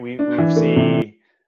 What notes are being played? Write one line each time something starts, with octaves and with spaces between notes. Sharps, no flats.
D4
E3
A3
C3